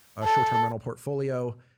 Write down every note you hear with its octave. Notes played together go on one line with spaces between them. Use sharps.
A4